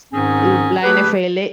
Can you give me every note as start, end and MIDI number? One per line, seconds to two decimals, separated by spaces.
0.13 0.74 44
0.13 0.74 51
0.13 0.74 60
0.13 0.74 61
0.13 0.74 68
0.83 1.10 57
0.83 1.10 67
0.83 1.10 68
0.83 1.10 71